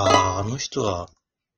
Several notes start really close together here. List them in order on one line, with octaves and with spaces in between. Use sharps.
E5 G#4 B5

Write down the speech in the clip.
ああ、あの人は、